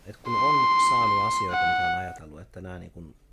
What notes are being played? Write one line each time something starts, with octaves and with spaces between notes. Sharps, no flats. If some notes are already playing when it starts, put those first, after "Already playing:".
C6
F#5